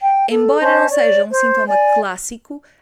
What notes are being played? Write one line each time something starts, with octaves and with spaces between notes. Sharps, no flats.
G5
A4
C#4 C5 D#5 A5
C#5 D5
C5
D5 G#5